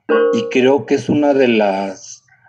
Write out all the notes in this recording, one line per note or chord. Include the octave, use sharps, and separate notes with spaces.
D4 A#4 C5 C#6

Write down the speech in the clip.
y creo que es una de las